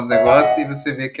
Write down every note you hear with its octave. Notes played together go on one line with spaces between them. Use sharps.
C#5 E5
E5 G#5
D#5 F#5